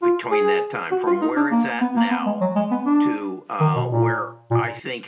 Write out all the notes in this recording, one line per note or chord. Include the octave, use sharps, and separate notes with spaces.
F4
G#4
F#4
F4
D#4
D4
A#3
B3
A#3
B3
G#3
F#3
G#3
B3
D4
D#3
B2
A#2
A#2